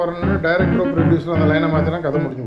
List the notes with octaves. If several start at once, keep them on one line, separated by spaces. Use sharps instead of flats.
E2 C#3 G3
E2 C#3 F3 A3
A#3
C#4
G2 D3 F3 C#4
G2 F3 D4
F2 E3
E3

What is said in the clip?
வரணும்னு டைரக்டரோ ப்ரொடியூசரோ அந்த லைனை மாற்றினா கதை முடிஞ்சு